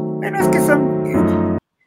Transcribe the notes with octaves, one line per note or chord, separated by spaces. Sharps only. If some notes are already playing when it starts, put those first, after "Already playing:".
Already playing: D#3 F#3 A3 C4
D#3 F#3 A3 C4
F#2 F3 A3 D#4